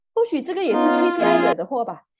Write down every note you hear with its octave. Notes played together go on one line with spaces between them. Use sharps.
B3 C#4 D#4 F4
F3 A#3 C4 F4 G#4